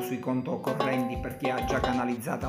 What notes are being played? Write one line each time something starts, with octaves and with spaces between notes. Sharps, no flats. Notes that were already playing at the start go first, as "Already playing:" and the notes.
Already playing: F#3
A3
A3 C#4
C4
C4
C4
A3 C#4
C4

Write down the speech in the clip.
sui conto correnti per chi ha già canalizzata